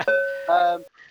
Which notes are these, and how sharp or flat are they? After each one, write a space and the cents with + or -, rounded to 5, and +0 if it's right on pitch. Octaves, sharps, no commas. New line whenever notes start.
C#5 -15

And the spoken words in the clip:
Um,